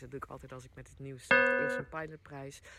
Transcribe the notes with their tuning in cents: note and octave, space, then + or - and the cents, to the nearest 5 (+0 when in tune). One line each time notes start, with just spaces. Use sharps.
B3 +0 C5 +40